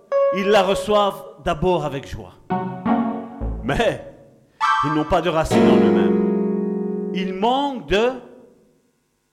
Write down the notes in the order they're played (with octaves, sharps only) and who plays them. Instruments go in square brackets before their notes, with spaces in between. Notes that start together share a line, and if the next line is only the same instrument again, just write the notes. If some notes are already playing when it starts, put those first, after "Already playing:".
[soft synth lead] C#5
[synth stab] C3 F#3 F#4
A3 A#3 C#4 F#4
A1
A5 B5 C#6 D6 E6 G6
[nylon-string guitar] F#3 G#3 A#3 C#4 E4 F4